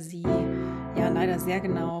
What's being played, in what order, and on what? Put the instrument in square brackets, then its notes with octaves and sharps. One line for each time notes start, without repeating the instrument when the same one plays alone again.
[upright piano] D2 C3 F#3 A3 E4
D2 C3 F#3 A3 E4
C3 F#3 A3 E4